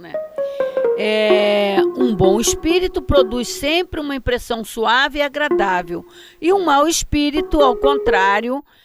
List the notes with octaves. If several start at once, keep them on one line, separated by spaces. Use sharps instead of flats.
D#5
C#5
C5
C5
A#4
F#4
F4
F#4
F4
F#4
F#4
F#4
F4
F#4
G#4
G#4
A#4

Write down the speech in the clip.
né? É, um bom espírito produz sempre uma impressão suave e agradável, e um mau espírito, ao contrário,